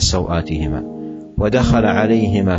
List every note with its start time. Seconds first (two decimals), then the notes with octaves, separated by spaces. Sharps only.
0.16 D#2 D#3 G#3 D#4
1.39 D#2 C#3 G3 A#3